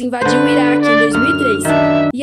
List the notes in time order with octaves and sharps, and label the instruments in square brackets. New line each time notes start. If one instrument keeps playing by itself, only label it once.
[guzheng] D3 C5 [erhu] B4
[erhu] D5
[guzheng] F#2 [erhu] F6
[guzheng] D#3 D4 [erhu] E5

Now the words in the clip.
invadiu o Iraque em 2003, e